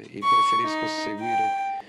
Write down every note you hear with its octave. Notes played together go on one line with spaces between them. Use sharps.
C#6
D#4
G5